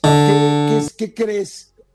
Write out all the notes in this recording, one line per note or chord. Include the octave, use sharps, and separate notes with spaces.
D3